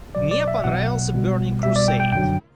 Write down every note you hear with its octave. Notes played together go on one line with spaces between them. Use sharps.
B1 B2 F#3 D5
D5
E5
B1 B2 F#3 F#5
B1 B2 G3
B1 B2 G3 E5
D5
G5
G5
F#2 D3 F#3 G5